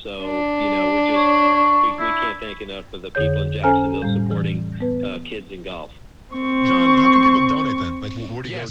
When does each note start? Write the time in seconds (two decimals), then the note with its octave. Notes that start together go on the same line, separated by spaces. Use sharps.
0.24 D4
1.15 C#5
1.56 C#6
1.99 E4
3.15 F2 D3 G#4 C#5 G6
3.63 C#4 A4 C5 G#5 A#5 F6
4.02 A2 G3
4.31 E3
4.80 B3 B4
6.34 C4 C#6